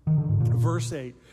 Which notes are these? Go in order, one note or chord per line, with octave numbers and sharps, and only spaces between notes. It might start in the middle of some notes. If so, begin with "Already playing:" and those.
D#3
D3
G#2
A#2